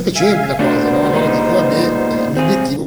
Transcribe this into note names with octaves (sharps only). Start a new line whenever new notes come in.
E5 F5 G#5
G3 A3 B3 D4 F#4 C5
A#2 G#3 D#4
C4 G#4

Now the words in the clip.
a piacermi la cosa, no? Allora dico, vabbè, eh, il mio obiettivo